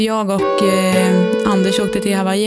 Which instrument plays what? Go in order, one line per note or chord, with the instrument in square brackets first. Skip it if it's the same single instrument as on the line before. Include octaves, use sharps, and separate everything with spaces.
[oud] D#4 G4 [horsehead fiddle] B4 C#5
[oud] A3 C#5 [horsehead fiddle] B4